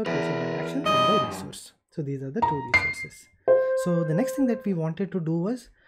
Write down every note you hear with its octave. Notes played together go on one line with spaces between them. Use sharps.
E2 A#4 B4
F#2 G3 D#5
A#5
C7
C5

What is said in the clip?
Okay so by actions and by resource. So these are the two resources. So the next thing that we wanted to do was